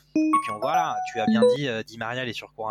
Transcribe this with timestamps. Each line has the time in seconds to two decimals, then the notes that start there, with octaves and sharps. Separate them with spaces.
0.16 D#4
0.33 C#6
0.62 E5
0.74 F#5
1.27 A3
1.42 B4